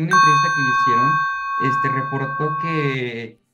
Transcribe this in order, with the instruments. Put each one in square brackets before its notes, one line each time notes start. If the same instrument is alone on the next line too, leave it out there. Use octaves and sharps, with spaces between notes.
[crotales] C#6 G6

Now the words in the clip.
una entrevista que le hicieron, este reportó que